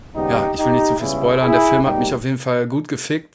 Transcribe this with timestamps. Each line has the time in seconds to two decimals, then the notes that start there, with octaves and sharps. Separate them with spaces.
0.13 D#2 C#3 G3 B3 D#4 G4
0.56 D#4 G4
0.98 C#2 C#3 G3 B3 E4 G#4
1.40 E4 G#4
1.83 G#2 G3 A#3 D#4 G4